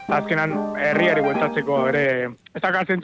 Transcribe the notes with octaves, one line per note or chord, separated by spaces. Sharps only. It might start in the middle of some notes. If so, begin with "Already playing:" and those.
Already playing: G5
G#3 D#4 G4
G#3 D4 G4
G#3 D4 G4 D#5
D#5
F5
G5
A#3 D#4 G4 G#5
A#3 D#4 G4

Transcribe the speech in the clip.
Eta azkenan herriari bueltatzeko ere, ez da